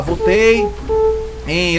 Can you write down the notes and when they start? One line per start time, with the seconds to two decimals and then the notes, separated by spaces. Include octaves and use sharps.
0.20 A4
0.55 G#4
0.89 A4